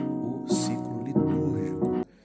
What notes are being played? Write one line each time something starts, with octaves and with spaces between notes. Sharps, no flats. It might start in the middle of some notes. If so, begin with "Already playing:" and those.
Already playing: C#3 F#3 B3 D#4
B2 F#3 B3 D#4 F#4
F#2 D#3 F#3 D#4
F#3 B3 D#4 F#4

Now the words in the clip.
o ciclo litúrgico,